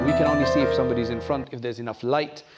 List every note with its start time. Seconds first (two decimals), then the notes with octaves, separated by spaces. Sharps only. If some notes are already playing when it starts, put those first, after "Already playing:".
Already playing: E2 C3 E3 D5
0.08 E5
0.26 D5
0.42 C5
0.60 A#4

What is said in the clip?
We can only see if somebody's in front, if there's enough light.